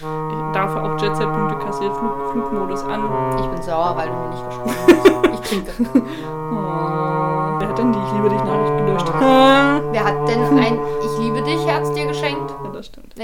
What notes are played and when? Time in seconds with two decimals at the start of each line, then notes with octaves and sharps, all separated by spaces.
0.01 D#3
1.54 C#3
3.08 C3
3.84 B2
3.94 C3
4.02 B2
5.76 C3
6.14 D#3
7.68 C3
8.45 D3
8.94 F3
9.04 E3
9.12 D#3
9.22 D3
10.75 D3
12.28 C#3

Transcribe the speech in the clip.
Ich, dafür auch Jet-Set-Punkte kassiert, Flug, Flugmodus an. Ich bin sauer, weil du mir nicht geschrieben hast. Ich trinke. Oh. Wer hat denn die Ich liebe dich Nachricht gelöscht? Wer hat denn ein Ich liebe dich Herz dir geschenkt? Ja, das stimmt.